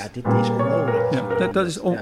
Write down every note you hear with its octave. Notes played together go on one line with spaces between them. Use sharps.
A#2 G3 A#3 B4
C#5
A#4
B4
A#4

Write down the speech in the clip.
ja, dit is onmogelijk Ja, natuurlijk. dat, dat is on- ja.